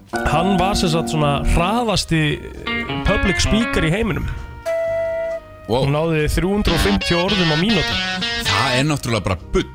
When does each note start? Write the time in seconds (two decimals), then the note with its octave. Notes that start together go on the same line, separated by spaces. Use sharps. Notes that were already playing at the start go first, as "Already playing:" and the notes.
0.13 A#2 F#5
2.67 A#3
2.89 C#3
3.06 C#4
3.25 F4
3.46 C3
3.61 C#4
4.66 E5
6.67 G2
7.02 C#5
7.29 E3
7.69 A#3
7.92 F#3
8.22 A#3
8.46 A3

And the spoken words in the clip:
hann var sem sagt svona hraðasti uh, public speaker í heiminum Wow, hún náði 350 orðum á mínútu. Það er náttúrulega bara bull.